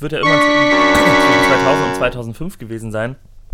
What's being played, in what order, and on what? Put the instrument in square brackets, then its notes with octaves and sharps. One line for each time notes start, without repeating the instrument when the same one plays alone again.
[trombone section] D4 [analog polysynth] C#6 B6
[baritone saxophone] F#2